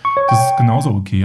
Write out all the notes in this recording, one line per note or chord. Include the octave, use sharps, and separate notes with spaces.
C#6
C#5
G5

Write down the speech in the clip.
das ist genauso okay.